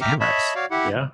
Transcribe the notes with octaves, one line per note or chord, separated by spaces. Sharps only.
E5 G5 A#5 D6 F6
C#5 D#5 E5 A5 B5
F#4 C#5 D5 F5
E4 G4 F#5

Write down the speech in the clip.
cameras. Yeah.